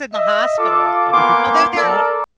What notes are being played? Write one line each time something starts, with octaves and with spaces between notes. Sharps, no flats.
D#5 E5
F4 A4 D6
A#3 B3 F5 G#5 C6 D6
A4 A#4 D5